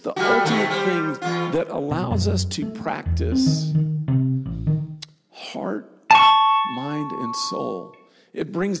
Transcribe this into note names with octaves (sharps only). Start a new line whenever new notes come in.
G3 A3 F#4
B2 D#3 A3
G3 C5
E2 F4
B2
F#2
A3
E2
C4
D#3
D#3
C3
A1
D#3
A5 C#6